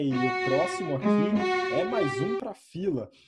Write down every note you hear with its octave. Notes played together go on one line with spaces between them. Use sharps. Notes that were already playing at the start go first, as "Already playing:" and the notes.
F#4
G#3
F#4
G4